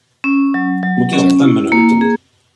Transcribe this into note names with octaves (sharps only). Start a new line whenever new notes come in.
C#4
F#3
F#3
C#4
E4
A#3
G#4